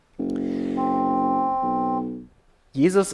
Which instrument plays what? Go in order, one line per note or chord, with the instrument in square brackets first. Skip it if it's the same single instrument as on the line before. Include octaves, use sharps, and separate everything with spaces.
[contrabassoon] F#1
[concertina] C4
[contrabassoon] B1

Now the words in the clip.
Jesus